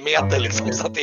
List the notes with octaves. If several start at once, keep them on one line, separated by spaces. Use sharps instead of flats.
G2
A2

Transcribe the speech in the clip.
meter liksom. Så att det